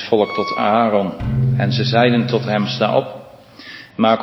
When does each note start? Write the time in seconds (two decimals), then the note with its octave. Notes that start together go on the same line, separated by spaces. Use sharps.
0.23 C#6
1.20 A2 C3